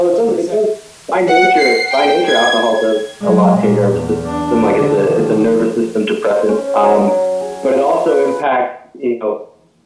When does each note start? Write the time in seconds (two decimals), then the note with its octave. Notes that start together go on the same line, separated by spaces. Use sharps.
1.27 F#5
1.57 C7
1.92 G5
2.27 G#6
3.22 F#3 G#3
3.59 A#2
3.95 E2
4.27 D4
4.77 D3 D4
5.08 D#3 F3
6.30 C5
6.49 C#4
6.83 F#3
7.41 G#4
7.73 F4
8.06 B4